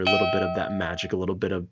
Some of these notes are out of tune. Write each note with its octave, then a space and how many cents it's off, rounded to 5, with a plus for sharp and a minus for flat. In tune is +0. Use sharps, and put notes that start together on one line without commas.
E5 -40 G5 -30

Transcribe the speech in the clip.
a little bit of that magic, a little bit of